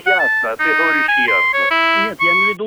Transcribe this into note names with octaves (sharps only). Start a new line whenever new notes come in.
F#5
A5
D#4
G#5
C6
C#5
E4
C#6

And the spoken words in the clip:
ясно, а ты говоришь ясно. Нет, я имею в виду,